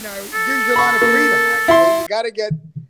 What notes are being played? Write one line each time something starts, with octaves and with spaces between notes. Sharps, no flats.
A4
B5 C#6
A#3
E4 C6